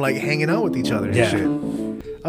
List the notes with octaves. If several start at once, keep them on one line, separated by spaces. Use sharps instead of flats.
A2
F3
E3
F2
D2
A#1
F3
D#3
D3
A1
A2